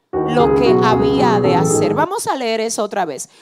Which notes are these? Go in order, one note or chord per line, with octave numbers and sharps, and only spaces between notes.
D#2 D#3 F#4
C#2 G#4
B2 F#3 F#4
C#2 G#4
B2 F#3 G#4
A1 A4
G#2 D#3 G#4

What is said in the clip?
lo que había de hacer. Vamos a leer eso otra vez.